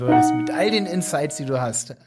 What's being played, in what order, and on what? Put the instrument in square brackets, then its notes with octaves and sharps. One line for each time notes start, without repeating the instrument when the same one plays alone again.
[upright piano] D#4 F#5